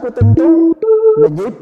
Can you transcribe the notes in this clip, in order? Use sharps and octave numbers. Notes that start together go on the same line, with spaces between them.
G#2
E4
A4